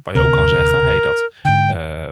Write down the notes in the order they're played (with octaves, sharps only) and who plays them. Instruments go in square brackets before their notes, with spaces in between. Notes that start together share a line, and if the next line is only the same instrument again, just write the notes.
[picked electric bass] D#1 D2 C3 [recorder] A#4
[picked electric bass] G#2 D3 [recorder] G5